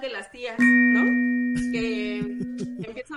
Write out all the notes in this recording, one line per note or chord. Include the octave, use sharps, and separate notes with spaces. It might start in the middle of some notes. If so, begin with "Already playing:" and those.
B3 A#6 D7